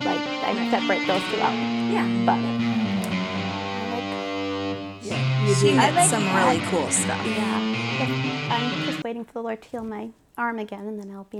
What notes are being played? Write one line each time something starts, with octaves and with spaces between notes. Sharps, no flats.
D4
C4
A#3
D4
D#3
F#3
A3
A#2
A#2
A2
G2
F#2
F#2
G2
A#2
C3
C3
G3
F#3
D#3
D3
C3
A#2
G2
G2
F#2
F#2
G2
A2
A#2
C3
C3
D3
D3
F#3
D#3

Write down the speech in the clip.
Like I Right. separate those two out. Yeah, mm-hmm. But- yeah. I like Yeah, you she do. I like- some really I- cool stuff. yeah. If I'm just waiting for the Lord to heal my arm again and then I'll be